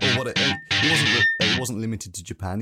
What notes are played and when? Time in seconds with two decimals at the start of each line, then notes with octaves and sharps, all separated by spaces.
0.01 G2
0.36 G2
0.72 G2
0.83 G2
0.95 A2
1.06 G#2
1.41 F#2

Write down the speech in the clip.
or what? It, it wasn't re- it wasn't limited to Japan.